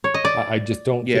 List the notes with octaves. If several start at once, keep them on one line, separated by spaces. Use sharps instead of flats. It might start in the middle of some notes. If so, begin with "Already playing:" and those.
C#5
D#5
D5